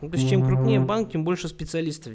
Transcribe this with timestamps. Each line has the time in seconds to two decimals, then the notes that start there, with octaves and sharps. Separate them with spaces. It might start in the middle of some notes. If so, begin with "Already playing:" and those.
0.16 C3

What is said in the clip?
Ну, то есть чем крупнее банк, тем больше специалистов.